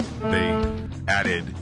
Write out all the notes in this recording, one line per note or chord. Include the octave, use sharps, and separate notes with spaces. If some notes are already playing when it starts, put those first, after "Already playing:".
A3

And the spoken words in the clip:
they added